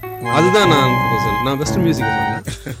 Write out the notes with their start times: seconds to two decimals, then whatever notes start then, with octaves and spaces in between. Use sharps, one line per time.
0.03 F#4
0.25 G#5 C6
0.62 B1 C3 G3
1.66 C#2 A2
2.01 F#5 G5 A#5